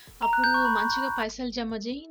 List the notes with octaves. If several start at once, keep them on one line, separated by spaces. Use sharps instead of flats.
A#5
F#6
G6
C#6
B5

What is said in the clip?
అప్పుడు మంచిగా పైసలు జమ చేయి.